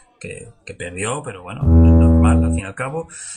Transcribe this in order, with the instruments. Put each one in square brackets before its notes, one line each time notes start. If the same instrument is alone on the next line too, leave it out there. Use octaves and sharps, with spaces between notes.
[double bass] E2